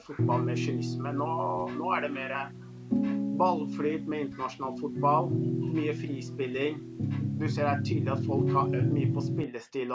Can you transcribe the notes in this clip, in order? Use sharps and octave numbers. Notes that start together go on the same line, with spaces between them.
B2 E3
F#3 B3
G#3 C#4
F#3 B3
C#3 F#3
B2 E3
G#2 C#3
G#2
B2
G#2 C#3
B2 E3
E3
C#3 F#3
C#3 F#3
B2 E3
B2
C#3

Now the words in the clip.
fotball med kynisme. Nå, nå er det mer eh, ballflyt med internasjonal fotball, mye frispilling. Du ser det er tydelig at folk har øvd mye på spillestil